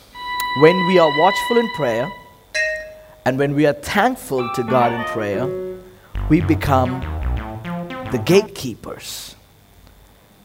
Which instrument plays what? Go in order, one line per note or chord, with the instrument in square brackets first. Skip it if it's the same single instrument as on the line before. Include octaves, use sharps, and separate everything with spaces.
[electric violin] B5 B6
[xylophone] D#5 G#6 A#6 C7 D#7 E7
[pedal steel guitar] G5 D6 E6
[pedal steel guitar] A3 [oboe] D4
[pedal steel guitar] A#4 C#5 F#5 [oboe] A5
[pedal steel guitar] F4 [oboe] D#5
[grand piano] F#3
[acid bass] G1
F#2
F#2
F#3
D#2
B1
A2
F3
C4
A2
A3